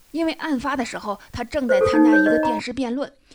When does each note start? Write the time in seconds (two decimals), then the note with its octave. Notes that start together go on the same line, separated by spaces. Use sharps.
1.69 C5
1.81 A4
1.93 D#4
2.12 C#5
2.26 D#5
2.43 A#5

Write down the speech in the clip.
因为案发的时候，他正在参加一个电视辩论，